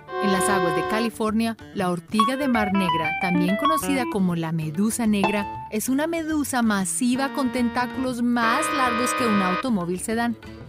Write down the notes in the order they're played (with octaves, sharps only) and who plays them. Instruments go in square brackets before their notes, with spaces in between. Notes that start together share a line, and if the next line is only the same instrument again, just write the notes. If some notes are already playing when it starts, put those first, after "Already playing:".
[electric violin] F#4 C5
[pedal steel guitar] C#6
C5
F#5
E4
B5
G5
G5
D4
E5
C#6
F#3
E4
[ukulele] A5
[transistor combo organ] A#3
D#4 B4 C5 D5 D#5